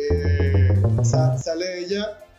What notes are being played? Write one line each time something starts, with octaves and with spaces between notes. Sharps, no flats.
E2
F2
F2
F#2
G2
A2
A#2
C3